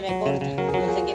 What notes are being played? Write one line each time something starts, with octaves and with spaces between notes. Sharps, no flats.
F#3
C#3
C#3
F#3 A#4
G#4
F#3 F#4
F4 G#4